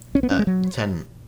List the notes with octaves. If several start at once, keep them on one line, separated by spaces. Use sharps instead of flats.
C#4
B3
C#4
G#3
F#3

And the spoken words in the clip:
uh, ten